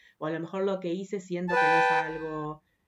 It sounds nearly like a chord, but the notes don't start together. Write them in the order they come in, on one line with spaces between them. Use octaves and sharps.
A5 B4 G5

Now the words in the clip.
O a lo mejor lo que hice siento que no es algo